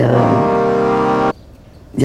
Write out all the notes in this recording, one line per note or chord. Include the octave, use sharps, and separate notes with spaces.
C3 D#3 G3 A#3